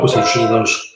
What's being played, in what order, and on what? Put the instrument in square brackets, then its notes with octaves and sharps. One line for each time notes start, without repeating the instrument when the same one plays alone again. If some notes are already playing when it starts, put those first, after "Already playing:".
[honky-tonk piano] C5 E5 F5 B5 E6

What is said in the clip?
ou seja, os cidadãos